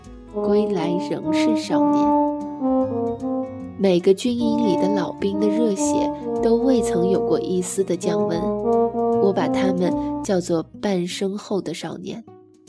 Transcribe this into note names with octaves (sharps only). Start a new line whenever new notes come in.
G#3
D4
D#4
D4
C4
A#3
C4
D4
D#4
D4
A#3
G#3
G#3
A#3
A#3
C4
D4